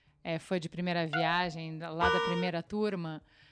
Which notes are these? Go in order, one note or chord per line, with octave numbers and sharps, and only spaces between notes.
F5 F#5
A#4 B5 D6 F#6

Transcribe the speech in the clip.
é fã de primeira viagem, lá da primeira turma.